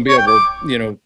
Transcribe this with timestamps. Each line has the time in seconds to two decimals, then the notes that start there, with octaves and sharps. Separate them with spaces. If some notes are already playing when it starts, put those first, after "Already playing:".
0.08 C#5
0.18 G5
0.27 D6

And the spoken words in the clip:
to be able to, you know,